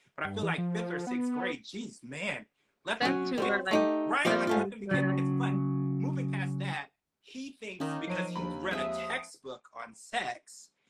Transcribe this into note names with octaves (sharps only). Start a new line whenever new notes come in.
G2
E3
F3
B3
F#3 C#4
G3 C4 F#4
A3 D#4 G4
F3 G3 A#3 C4 F4
G#2 A3 F4
C#3 F#3
D#3 A#3 C#4 D#4
F3 F#3 C7 D7 D#7
D#2 D3 A#5 B5
F3 G#3 C4 B4 E5 G#5 D#6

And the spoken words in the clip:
But I feel like fifth or sixth grade, geez, man, let That's them too kids, early, right? That's like let them be early. kids. But moving past that, he thinks because he read a textbook on sex,